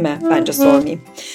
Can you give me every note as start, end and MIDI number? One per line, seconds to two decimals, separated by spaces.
0.19 0.42 64
0.54 0.78 61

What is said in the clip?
mı? Bence sormayayım.